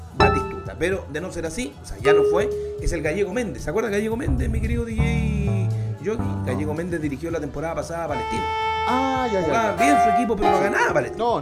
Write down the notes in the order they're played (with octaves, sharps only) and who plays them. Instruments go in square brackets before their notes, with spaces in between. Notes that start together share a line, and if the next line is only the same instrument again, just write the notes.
[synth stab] B1 F2 G#3 G4 A5 E6
[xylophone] G#4
[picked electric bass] D#1 C2
C#2 D3 F#3
A2
G2
[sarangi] A4
[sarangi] G4 [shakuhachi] F5
[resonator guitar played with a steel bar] F4 F#4 G#4 D#5 G5